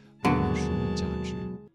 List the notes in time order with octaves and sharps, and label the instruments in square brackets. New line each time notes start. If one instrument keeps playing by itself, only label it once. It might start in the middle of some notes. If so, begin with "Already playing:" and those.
[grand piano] D#2 [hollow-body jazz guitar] B2 F#3 B3 [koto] D3 [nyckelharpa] G#3 A5